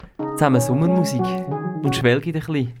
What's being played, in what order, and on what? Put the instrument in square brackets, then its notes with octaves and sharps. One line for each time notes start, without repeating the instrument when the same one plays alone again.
[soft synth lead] C#3 [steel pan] D#4
[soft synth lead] D#3 [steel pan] C#4
[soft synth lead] G#3 [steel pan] C#4
[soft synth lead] F#3 [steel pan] F#4
[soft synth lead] C#3
[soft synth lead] D#3 [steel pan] G#4
[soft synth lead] F#3
D#3
[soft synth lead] C#3 [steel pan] F#4